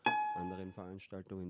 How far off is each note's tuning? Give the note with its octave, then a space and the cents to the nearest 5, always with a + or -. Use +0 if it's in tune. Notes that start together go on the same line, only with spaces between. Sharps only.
G#5 +30